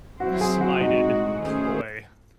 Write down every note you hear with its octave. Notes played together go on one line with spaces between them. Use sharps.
F#3 C4 E4 F#4 C5
G#4
F#4
A2 G#3 C4 D#4 F#4
D#3 A3 C#4 G#4 C5